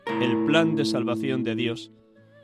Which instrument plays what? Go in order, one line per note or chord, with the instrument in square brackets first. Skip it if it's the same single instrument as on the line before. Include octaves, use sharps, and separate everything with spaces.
[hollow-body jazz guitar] A2 A#4